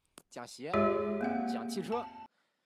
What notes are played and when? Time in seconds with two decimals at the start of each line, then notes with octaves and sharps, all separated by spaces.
0.74 G#3 F4 G4 G#4 C#5 E5
1.21 A#3 C4 F#5
1.92 A5